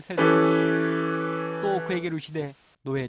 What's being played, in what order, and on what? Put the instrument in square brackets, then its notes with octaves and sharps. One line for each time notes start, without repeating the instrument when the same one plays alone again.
[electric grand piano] E3 C#4 G4 A4 B4 C#5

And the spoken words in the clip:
셀수 있나 보라 또 그에게 루시되 너의